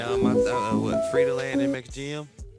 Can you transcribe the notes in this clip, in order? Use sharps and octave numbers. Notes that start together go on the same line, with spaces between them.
G4
A1
B4
B5
A1
E5
B4
C#4